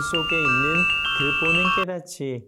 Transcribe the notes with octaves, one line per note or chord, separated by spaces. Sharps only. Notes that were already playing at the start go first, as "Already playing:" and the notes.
Already playing: D6 F6
F7
E7
D6 G6 E7
E7
F7
C#6 E6 G6 G7
F7
E7
F7
C#6 E6 G6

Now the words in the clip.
속에 있는 들보는 깨닫지